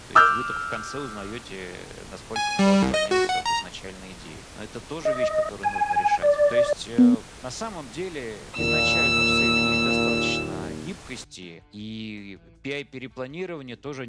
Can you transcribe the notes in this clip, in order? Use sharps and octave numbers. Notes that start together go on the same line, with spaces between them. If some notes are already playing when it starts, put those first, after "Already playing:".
D6 E6 F6 G6
G#5
G3
C2
D#5
F#4
F#5
A#5
D#5
G#5
D5
B3
E1 D#2 A#2 E6